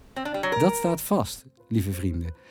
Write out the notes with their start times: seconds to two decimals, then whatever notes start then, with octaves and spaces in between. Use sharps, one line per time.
0.16 C4
0.25 D4
0.34 G3
0.43 F#3
0.52 A#4